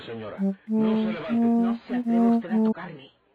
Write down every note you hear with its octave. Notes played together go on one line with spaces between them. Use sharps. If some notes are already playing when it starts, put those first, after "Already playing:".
G3
A3
A#3
B3
A#3
A3